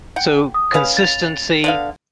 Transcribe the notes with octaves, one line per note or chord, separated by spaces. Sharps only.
F#5 G5
D#6
C#4 B4 F5
A6 F7
D3 B3 F5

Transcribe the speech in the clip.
So consistency,